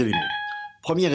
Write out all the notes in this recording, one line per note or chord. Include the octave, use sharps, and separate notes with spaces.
G#5
G5
G#5